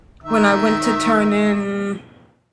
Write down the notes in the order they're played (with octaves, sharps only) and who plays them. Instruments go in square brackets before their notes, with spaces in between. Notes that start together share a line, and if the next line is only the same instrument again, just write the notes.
[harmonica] D#3 E5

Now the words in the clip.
when I went to turn in